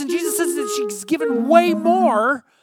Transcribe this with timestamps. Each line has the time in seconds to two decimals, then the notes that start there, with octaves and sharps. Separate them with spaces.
0.09 F4
0.24 G#4
0.40 F4
0.56 G#4
1.20 A#4
1.28 C4
1.35 A#3
1.51 A#3
1.67 G#3
1.84 A#3
1.99 A#3